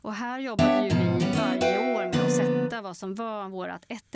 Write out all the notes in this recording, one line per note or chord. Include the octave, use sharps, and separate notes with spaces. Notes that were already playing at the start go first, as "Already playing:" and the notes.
B3 D4 G4 C#5 E5 F#5
G#2 B2 F3
A2 G3 B3 C#4 F#4
B3 C#4 E4
F#4 B4 E5 F5 G5
D3 F3 A#3 B3 B4 D5